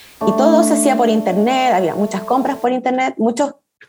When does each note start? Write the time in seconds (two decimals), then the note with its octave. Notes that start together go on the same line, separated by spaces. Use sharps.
0.21 A3 D4